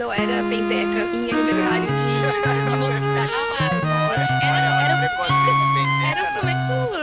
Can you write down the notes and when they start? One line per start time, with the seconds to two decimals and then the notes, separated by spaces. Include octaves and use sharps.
0.18 G#3 F4
1.32 A#3 D#4
1.52 F#3
1.60 F#4
1.71 F3
1.89 C#3 G#4
2.45 C#3
3.02 G#4
3.31 A#4
3.59 D#3 C#5
3.71 F3
3.82 D#3 D#5
4.16 C#3 F#5
4.29 C3
4.42 C#3
5.29 C#3 C#6
5.87 C6
6.15 G#5
6.43 C3 F#5